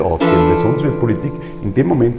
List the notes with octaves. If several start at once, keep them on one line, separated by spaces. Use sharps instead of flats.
E3 F3 D4 A4 B4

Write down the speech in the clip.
aufgeben, weil sonst wird Politik, in dem Moment,